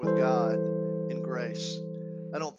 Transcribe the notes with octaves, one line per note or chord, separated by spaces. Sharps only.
E3 G3 A4 C5